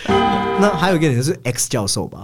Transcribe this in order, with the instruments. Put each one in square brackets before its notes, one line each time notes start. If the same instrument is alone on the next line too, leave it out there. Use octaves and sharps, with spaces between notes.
[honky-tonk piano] C2 A#3 G4 G5 D#6 F#7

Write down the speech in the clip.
那还有一个人是 X 教授吧？